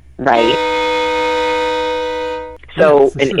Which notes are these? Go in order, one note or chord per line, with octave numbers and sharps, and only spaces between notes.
D#4 B4